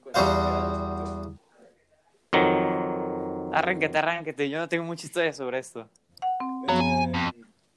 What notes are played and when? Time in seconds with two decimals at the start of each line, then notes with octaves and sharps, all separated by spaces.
0.14 E2 G3 F#4 C5 F5
2.33 F2 D#3 F#3
6.22 F#5
6.40 C4
6.69 F#2 F3 B3 F#4 C#5
6.81 G#5
7.14 F2